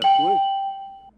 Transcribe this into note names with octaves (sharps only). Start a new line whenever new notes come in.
G5 F#7